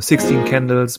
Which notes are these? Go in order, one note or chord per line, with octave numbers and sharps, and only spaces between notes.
F3 G#3 A#3 D#4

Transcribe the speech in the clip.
16 Candles,